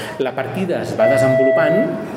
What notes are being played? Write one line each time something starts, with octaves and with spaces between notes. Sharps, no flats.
E5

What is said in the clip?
La partida es va desenvolupant